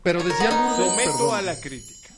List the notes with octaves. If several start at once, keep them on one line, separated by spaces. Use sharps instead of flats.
C#5
A#4
B3
D#4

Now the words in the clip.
Pero decía Lourdes. Someto perdón. a la crítica.